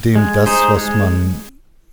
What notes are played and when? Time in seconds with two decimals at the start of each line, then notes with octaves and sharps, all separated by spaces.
0.16 G#3
0.46 D#4 G#4 C5
0.76 G#3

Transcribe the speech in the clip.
dem das, was man,